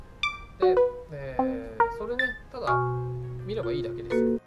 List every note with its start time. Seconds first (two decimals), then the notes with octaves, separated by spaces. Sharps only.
0.23 D6
0.62 F#4
0.77 B4
1.39 C4
1.80 A#4
2.19 A6
2.67 B2 F#4 G#5 C#6 F6
3.63 F4
4.10 A#3 F#4 A4 B4